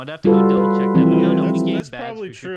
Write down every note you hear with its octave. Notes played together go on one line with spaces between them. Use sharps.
G3 F4 F#4 A4 B4
B4
E3 F3 C4